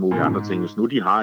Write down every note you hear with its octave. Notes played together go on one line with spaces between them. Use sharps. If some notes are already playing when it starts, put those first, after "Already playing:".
A#2
C#3
G#2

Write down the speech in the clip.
mulige andre ting. Hvis nu de har